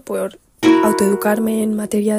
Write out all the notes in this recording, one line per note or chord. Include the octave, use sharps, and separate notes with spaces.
E4 F#4 A#4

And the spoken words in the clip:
por autoeducarme en materia